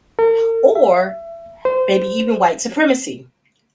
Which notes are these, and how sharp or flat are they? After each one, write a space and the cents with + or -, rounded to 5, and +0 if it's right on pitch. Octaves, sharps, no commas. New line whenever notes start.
A#4 -40
E5 +25
C5 -25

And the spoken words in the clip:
Or maybe even white supremacy?